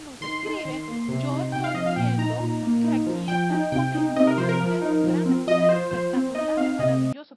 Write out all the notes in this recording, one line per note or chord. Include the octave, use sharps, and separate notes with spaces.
D#3 C6
D#4
D#3
A#3
C3
D#4
C3 G5
F5
F3 D#5
F5
A#2 G5
D#4 A#5
A#2
A#3
D#4
F3
F3 G5
D#4
C3 G5
D#4
C3 D#5
A#4
F3 C5
A#4
F3
D#4
F3
C4
F3 D#5
F4 C5
F3 C5
C4
D#4 D#5
C4 F5
C3 D#5